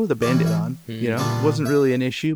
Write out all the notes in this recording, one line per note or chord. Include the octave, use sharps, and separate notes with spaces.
E3 G3 C#4 D5
E5
A#2 G3 B3 D4 E5
E5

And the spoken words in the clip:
with a bandit on. You know, Hmm. wasn't really an issue,